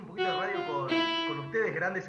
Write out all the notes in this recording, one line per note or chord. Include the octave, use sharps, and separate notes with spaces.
F#4
F4
E4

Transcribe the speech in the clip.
un poquito de radio con, con ustedes, grandes